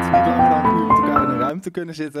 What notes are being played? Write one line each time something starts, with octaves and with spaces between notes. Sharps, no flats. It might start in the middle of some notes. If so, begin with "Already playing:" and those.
Already playing: F2 E3 F4
F5
B3
G5
A3 B5
C6
D4
E6